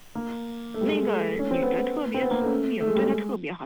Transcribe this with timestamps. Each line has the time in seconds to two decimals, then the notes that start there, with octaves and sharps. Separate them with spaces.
0.15 A#3
0.74 A3
0.81 G3
0.88 G#3
1.03 A3
1.39 C#4
1.51 C4
1.62 B3
2.14 C4
2.21 B3
2.31 A#3
2.42 A3
2.81 A3
2.88 G#3
2.96 G3
3.04 G#3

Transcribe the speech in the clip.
那个女的特别聪明，对他特别好。